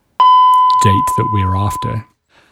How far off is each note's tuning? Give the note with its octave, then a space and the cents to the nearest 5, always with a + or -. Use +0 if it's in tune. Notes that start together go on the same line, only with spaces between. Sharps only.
B5 +35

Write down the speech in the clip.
date that we're after.